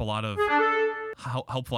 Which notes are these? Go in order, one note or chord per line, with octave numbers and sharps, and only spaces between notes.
G#4
D4
A4